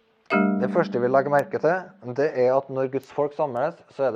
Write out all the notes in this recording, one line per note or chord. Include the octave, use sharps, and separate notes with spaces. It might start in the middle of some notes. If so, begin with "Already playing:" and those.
G3 A3 D4 G4 A#4 E5